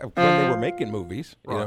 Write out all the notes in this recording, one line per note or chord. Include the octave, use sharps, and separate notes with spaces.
F3